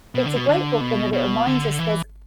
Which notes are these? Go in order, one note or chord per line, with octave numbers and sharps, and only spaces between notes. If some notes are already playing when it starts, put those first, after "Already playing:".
B2
D3
B2
D3
B2
B2
D3
E3